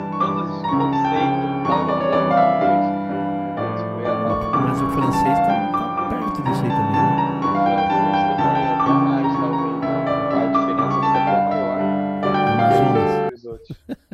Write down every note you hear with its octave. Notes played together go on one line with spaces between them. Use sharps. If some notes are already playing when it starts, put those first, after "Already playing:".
Already playing: G2 E3 G3 A5
C#6
G2 E3 G3 D6
A#5
C#2 C#3 F3 C#6
A#5
A5
G5
C#2 C#3 F3 G5
F2 E3 G3 C#6
A#5
C#6
D5
C#5
F2 E3 G3 D5
F5
E5
G2 E3 G3 F5
G2 E3 G3
A2 F3 D5
A2 F3 D5
C#6
C#6
C#2 C#3 E3 G3 D6
C#6
C#6
C#2 C#3 E3 G3 A#5
A5
F5
F5
G2 F3 G5
D6
G2 F3 D6
C#6
C#2 C#3 E3 G3 A#5
A5
C#2 C#3 E3 G3 A5
A#5
G2 E3 G3 C#6
F5
G5
G5
G2 E3 G3 A5
G5
C#2 C#3 E3 A5
G5
A5
D6
C#2 C#3 E3 C#6
A#5
C#2 C#3 E3 C#6
A#5
C#6
C#2 C#3 E3 E5
D5
C#2 C#3 G3 E5
D6
C#2 C#3 G3 D6
C#6
A5
G5
G2 D3 G3 F5
E5
G2 D3 G3
D2 D3 G3 D5
G5
G5
F5
D2 D3 G3 G4
A4